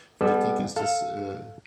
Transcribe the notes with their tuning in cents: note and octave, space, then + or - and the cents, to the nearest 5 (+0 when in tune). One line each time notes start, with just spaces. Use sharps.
G3 +25 B3 +0 A4 -35
A4 +0 F5 +0